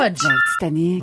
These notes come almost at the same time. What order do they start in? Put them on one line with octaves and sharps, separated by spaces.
E6 F6 A6